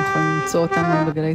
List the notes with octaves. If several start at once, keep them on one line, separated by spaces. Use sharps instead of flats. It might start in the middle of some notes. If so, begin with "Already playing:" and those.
Already playing: G4
G4
F4
D#4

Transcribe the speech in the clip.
יכולים למצוא אותנו בגלי